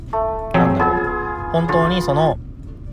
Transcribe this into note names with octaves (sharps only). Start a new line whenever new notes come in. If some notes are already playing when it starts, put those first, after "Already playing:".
A3
F3 F#3 C4 G#4 E5
B3 F4 G#4
D3 F4